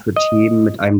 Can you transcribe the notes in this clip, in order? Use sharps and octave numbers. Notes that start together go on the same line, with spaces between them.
D#5